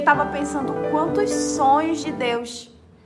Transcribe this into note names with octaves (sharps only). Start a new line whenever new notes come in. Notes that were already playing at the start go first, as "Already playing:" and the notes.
D2 D3 G3 G4
A2 E3 A3 G4
B4
D4 D5
D2 D3 A3 B3 B4
D4 D5
A2 A3
A2 E3 G3